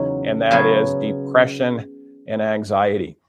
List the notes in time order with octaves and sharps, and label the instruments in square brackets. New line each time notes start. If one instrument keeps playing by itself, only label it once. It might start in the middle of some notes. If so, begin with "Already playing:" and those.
Already playing: [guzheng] E2 C#3 F#3 D#4
C#3 F#3 B3 G#4